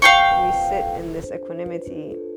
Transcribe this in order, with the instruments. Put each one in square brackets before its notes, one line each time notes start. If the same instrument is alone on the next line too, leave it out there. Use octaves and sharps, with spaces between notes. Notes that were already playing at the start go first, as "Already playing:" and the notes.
[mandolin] F5 G5 C#6